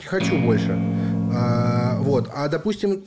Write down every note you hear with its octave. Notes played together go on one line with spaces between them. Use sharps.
A2 C#3 F3 A#3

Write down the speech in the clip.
не хочу больше. А, вот. А, допустим,